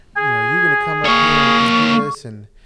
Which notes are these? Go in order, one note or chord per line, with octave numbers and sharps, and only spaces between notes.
G#4 G#5
A#3 C#5 F5 C#6